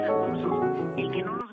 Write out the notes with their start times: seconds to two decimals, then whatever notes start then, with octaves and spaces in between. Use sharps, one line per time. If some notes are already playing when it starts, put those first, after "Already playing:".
Already playing: G#2 D#5 F#5
0.08 A1 A4 C#5
0.26 E2
0.44 F#3
0.51 G#4
0.62 C#3 F#4
0.79 E3
0.97 C2
1.15 F#3